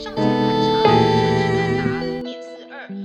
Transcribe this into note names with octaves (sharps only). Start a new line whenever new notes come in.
C3 G#3 B3 D#4 A4
D#2 A#2 E3 A3 G4 G#4